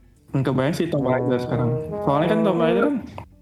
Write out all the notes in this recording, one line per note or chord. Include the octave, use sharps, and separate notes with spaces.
B2
D#3
G#3
E3
A#3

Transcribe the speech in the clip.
Dan kebayang sih Tom Raider sekarang. Soalnya kan Tom Raider kan